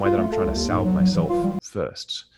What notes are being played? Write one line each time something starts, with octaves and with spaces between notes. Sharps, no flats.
F4
A3
A4
C2
D#2
G#2
F#3
F#3
E3
F4
G3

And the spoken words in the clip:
way that I'm trying to salve myself first